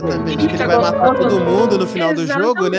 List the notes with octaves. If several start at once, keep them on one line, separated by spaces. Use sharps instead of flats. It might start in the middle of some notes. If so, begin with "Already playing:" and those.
Already playing: E2 E3 C#5
A3
G#2
G#2
A3 D5
C#5
C4 C5
B4
B2 C5
B4
C4 A#4
B4
A3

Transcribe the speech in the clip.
exatamente. Que ele vai matar todo do- mundo no final do jogo, né?